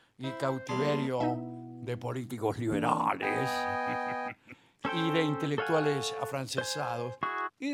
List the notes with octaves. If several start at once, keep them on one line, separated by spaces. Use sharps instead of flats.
E4 C5
E2 G3 A#3 G#4 A5 C6
B2 B3 D#4 E4 E5
E3 A#3 D4
B3 D#5 G5 G#5
C#4 A4 C5 G5
A4 C#5 F5 F#5 G#5
C5 G#5
E4 F#4 G#4 C#6